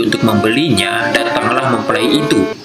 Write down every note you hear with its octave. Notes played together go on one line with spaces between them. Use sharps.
C#4
F4
F4
D4
C#4
F4
D4
F#4
F4
C#4
B3
A3
G#3
A3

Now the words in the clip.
untuk membelinya, datanglah mempelai itu,